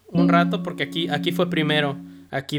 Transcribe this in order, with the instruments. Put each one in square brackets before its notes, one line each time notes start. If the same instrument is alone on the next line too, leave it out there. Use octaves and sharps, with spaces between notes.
[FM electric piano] F3 C#4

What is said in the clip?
un rato porque aquí, aquí fue primero. Aquí